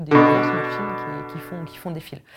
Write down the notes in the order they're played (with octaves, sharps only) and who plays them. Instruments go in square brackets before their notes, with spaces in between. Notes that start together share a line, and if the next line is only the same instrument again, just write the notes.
[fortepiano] B2 D3